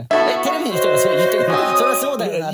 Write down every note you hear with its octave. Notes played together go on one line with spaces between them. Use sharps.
B3 E4 F#4 A4 E5
F#4 C5 C#5 D#5
C4 C#4 D#6